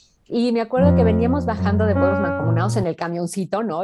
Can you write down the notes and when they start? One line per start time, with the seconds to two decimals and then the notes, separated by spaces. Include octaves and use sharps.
0.78 F2
1.56 F#2
1.94 C#4
2.40 A#2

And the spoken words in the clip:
Y me acuerdo que veníamos bajando de pueblos mancomunados en el camioncito, ¿no?